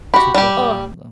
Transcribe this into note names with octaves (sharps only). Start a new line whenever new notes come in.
F#4 G4 B5
G3 G4